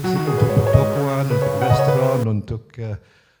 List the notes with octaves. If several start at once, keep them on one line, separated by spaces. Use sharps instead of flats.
F#3 F#4
D#3 F#4
G#4
C#3 B4
G#2 C#5
C#5
D#5
C#3
B4
C#5
F#5
D#5
C#5
B4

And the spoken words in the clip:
untuk pertokoan, untuk restoran, untuk uh,